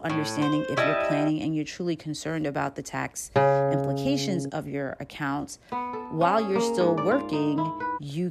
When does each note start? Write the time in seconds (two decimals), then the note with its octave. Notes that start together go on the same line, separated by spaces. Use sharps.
0.09 A2
0.42 C5
0.77 G3 E4 D#5 A5
3.36 C#3
5.72 B3
5.93 A4
6.21 C#4
6.38 G#4
6.55 A#3
6.80 G#2
6.98 D5
7.11 F4
7.33 D#4
7.58 E4
7.80 B4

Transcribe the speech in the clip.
understanding if you're planning and you're truly concerned about the tax implications of your accounts, while you're still working, you